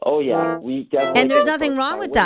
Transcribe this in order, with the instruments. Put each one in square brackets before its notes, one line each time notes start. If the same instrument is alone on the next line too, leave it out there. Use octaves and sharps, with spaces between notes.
[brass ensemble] F2 E3 A#3
F2 C3 F3 E5
D5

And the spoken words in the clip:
Oh, yeah, we definitely. And there's nothing wrong with women.